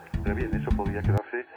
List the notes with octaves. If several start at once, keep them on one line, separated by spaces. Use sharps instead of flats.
E2
E2
E4
D3
C4
F2
G#2